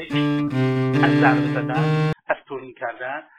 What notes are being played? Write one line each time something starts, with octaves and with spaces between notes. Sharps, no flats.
D3
C3
D3
D#3